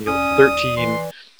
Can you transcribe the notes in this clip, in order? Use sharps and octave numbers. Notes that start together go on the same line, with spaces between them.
F1 C#4 D5 D#6
D#1
E3 C6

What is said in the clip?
You know, 13,